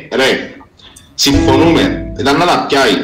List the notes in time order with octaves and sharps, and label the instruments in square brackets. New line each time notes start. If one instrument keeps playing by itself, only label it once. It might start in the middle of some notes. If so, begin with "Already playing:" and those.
[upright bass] A1 G2 [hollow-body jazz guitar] E4 B4 E5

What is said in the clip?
ρε. Συμφωνούμε. Ήταν να τα πιάει.